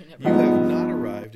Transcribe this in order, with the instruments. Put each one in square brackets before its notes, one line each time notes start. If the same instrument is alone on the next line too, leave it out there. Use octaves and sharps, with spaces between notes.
[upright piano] G2 F3 G#3 B3 D#4